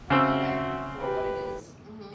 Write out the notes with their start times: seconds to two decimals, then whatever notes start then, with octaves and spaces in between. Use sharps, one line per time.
0.10 C#3 C4 F#4 E5 E6
0.98 G4 B4